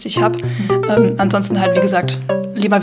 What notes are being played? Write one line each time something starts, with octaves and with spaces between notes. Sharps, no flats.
B2 F4
B2
B2 G4
A4
B2 A#4
A#2
A#2
C#5
G3 C5
C3
G3 C#5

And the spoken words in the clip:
die ich habe. Mhm. Ähm, ansonsten halt, wie gesagt, lieber